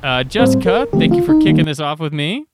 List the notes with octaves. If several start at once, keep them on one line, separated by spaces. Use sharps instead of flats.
A2 G3 C4 C5
A#4
D3 F3 A3 C4 G4
F4
D#4
D#3 G3 A#3